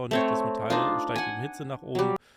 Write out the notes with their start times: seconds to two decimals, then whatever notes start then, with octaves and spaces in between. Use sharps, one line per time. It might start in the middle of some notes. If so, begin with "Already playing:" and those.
0.11 A3 C4 C#5
0.70 D4 D#4 F4
1.16 F#5 G#5
1.95 F#3 G3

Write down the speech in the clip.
und durch das Metall steigt eben Hitze nach oben